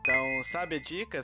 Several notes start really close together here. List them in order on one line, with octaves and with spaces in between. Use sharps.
D#7 B6 C7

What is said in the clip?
Então, sabe a dica?